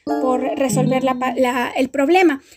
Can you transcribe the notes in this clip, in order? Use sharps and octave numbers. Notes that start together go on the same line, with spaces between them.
D4 D#4 A4 F5 G#5
D#3 G#3
B3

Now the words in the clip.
por resolver el problema.